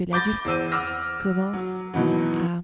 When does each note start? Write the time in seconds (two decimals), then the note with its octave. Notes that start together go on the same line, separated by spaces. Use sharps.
0.12 B5 D6 G6 A6 A#6
0.45 E2 C5 E6 D#7
0.72 F#5 D6 E6 F6 A#6
1.53 F#3
1.94 B2 D#3 E3 F#3